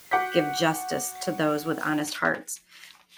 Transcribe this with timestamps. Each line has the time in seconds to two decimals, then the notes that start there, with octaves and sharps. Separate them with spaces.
0.11 F#4 F#5 D6 G6 B6